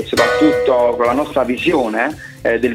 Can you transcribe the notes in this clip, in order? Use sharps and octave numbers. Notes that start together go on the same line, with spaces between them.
F#4 B4 D5 D#5 C6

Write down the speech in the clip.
soprattutto con la nostra visione eh, del